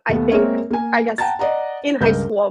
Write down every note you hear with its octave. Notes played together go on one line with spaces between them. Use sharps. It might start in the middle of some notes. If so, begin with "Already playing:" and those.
D#2 A3 B3
G#3 A#3 C4 A#4 C#5 E5
A#3 G#5
F#5 G5 A5 A#5 A6
D5 D#5 F#5 A#5
C#2 G2 A#4 G6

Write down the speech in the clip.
i think i guess in high school,